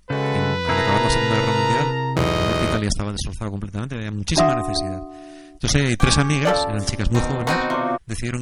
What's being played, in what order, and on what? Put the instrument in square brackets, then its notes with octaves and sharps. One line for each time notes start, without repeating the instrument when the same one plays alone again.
[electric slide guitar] C#3 [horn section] G#3 F#4 A4 [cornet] B4
[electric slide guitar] C3 E4 G#4 [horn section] A#4 A5 A#5
[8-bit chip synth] B1 E2 [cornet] D#5
[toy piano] D4 F#4 E5 F#5 C6 D#6
[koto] C#4 G4
[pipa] F3 A4 D5
[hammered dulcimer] B2 [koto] D#3 C4
[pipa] B2 [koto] C4 D#4 F#4 [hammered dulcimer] B5
[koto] C3 [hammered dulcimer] F4 D5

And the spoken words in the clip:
al acabar la Segunda Guerra Mundial, el norte de Italia estaba destrozado completamente, había muchísima necesidad. Entonces, tres amigas, eran chicas muy jóvenes, decidieron